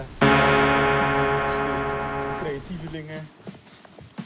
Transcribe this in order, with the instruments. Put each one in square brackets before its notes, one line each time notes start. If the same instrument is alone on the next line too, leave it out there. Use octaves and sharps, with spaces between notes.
[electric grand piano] D2 C#3